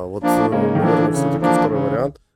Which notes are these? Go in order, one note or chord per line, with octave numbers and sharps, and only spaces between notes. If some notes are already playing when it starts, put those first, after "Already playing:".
F3 A#3 D4
C#3 G#3 A#3
D#3
D3 E3 F3 A#3 D4
C#3
F3 A#3 D4
C#3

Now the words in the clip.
вот, э, наверное, все-таки второй вариант.